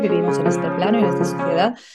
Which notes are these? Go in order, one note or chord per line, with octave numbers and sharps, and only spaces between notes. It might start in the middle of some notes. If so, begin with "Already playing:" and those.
Already playing: C#4
G#3
C#3
F3
C#4
G#3
C#3
F3
C#4